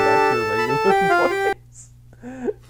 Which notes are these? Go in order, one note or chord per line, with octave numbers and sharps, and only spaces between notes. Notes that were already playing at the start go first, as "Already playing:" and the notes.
Already playing: D4 G4 A4 A5
B5
A4 A5
G4 G5
F4 F5
G4 G5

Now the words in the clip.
back to your regular voice.